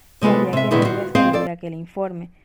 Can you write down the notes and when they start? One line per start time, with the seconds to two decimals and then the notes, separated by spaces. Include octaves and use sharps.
0.21 C3 G#3 B3 F4 A4
0.53 C3 E5
0.71 A#2 D3 D#3 G#3 B3 E4
0.85 F4 F#4 C5
1.15 G#3 C4 G#4 C5 F5
1.33 A4 D5